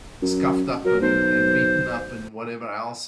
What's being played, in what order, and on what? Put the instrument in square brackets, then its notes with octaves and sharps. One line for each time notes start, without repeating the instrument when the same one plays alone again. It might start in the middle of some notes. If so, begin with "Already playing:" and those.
[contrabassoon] F#2
[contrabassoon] F#3 [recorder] A#4
[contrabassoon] B1 [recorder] C5